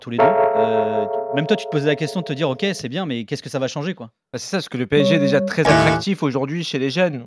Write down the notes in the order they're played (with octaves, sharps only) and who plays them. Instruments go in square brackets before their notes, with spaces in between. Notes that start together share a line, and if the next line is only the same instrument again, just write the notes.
[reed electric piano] G#4 A4 C#5 E5 F5 A#5
G3 C#5
[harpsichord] D#2 A2 [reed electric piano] G#5 D6 F#6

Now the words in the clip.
tous les deux. Euh, même toi, tu te posais la question de te dire, ok, c'est bien, mais qu'est-ce que ça va changer, quoi? Bah, c'est ça, parce que le PSG est déjà très attractif aujourd'hui chez les jeunes.